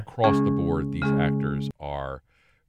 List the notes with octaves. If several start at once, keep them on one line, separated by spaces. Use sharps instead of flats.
C#3 G#3 C#4 G#4
C#3 G#3 C#4 G#4